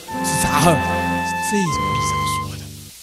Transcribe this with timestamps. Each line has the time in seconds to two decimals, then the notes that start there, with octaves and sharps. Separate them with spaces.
0.10 F2 G3 C4 A5
1.67 D2 G2 C6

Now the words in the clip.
是杂恨，这种立场说的。